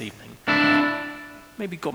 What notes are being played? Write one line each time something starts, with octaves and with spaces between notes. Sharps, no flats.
D4 E4